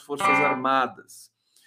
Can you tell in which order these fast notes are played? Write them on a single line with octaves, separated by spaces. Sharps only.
G3 C4 D4